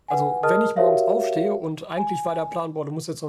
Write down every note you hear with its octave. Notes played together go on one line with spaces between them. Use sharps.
B4 F#5 G#5
G#4 A#4 D#5 A5 D#6 F6
F#4 G4 A#4 C#5 E5 F5
G#5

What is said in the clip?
Also, wenn ich morgens aufstehe und eigentlich war der Plan, boah, du musst jetzt noch